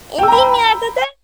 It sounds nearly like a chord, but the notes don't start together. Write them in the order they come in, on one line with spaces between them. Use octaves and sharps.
G5 E6 A#5 B5